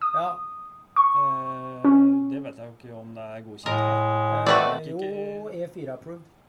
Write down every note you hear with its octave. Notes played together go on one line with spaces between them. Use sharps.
D#6
C#6
C#4
A2 G#3 A#4
A3 C4 F#4 B4 D5